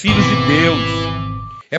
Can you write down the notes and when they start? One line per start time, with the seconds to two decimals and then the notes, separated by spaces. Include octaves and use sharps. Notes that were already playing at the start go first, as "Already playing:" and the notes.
0.08 G#1 B2 E3 B3 C4 D6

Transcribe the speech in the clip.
filhos de Deus. É